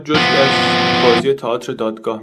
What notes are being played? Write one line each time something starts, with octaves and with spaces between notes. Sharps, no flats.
F3 B3